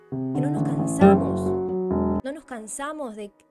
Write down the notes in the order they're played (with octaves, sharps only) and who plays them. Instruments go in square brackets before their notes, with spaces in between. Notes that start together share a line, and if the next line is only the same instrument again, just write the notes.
[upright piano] C3
D3
A1
A1
[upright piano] F#1 [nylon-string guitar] G3
[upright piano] F#3
F#3
F#3
E1